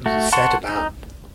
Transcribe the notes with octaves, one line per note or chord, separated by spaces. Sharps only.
A3 F#4
F#5 A5 C6 C#6
D#4